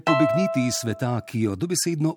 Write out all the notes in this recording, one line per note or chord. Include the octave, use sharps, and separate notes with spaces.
E5 C6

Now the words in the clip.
pobegniti iz sveta, ki jo dobesedno